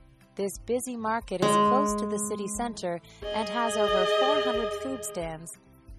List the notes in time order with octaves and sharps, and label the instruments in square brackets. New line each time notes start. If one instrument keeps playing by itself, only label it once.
[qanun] G#3
[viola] G#4 D#5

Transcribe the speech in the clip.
This busy market is close to the city center and has over 400 food stands,